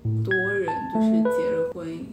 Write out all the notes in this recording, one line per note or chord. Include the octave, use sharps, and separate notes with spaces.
A2
G#6
A5
A3
B4